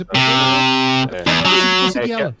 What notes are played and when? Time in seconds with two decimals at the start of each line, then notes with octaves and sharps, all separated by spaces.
0.15 C3
1.27 E2
1.45 F#3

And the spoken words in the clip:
é porque ela é, é porque é fácil de É conseguir que, ela.